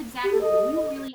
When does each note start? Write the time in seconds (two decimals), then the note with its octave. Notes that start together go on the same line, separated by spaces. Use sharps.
0.24 G4
0.32 A4
0.41 D#5